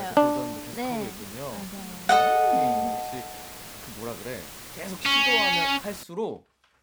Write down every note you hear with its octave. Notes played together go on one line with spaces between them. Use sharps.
D4
A4 D#5 F#5
C#4